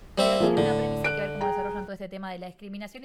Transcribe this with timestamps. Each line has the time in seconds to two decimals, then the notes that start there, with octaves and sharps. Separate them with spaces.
0.18 G3 C4 E5
0.40 F3 A#3 G#4
0.57 A2 D3
1.04 F#6 D7
1.41 G#4 G5 A#5